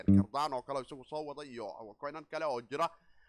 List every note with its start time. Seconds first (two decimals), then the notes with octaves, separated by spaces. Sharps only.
0.08 G2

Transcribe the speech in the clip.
kardaan oo kale isagu soo wada iyo coinan kale oo jira.